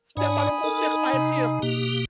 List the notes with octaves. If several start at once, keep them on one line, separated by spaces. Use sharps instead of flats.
G#2 D4 C#5 F#5 G#5 B5 D#6
D#4 A4 A#4
C3
B2 A#3 G4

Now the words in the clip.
Tentaram consertar esse erro.